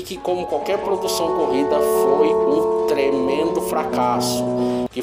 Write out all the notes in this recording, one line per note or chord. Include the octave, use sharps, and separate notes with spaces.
C#4
C#4
A3
F#3
A3
F#4
F#4
A3
F#3
F#3
F4
F#3
F#3
F4
F#3
F#3
B3
B2
B2
B2
B2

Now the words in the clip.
que, como qualquer produção corrida, foi um tremendo fracasso, que